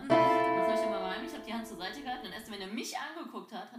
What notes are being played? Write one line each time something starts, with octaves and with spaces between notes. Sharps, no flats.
A3 E4 F4